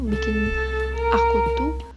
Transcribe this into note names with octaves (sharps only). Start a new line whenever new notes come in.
A4
A#4